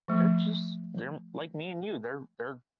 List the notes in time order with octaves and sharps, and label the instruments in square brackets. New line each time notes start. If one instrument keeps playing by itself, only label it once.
[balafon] F3 A3